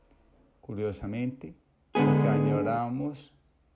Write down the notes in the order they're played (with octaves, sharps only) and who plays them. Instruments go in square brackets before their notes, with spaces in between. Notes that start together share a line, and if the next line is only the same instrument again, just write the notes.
[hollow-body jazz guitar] D3 G#3 B3 G#4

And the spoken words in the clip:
Curiosamente, lo que añoramos